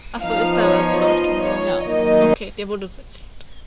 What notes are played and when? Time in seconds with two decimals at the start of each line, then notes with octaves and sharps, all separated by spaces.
0.20 F3 B3 D#4 F5
0.62 C#5
1.02 D#5
1.43 C#5
1.84 D#3 F#3 A#3 D#4 D#5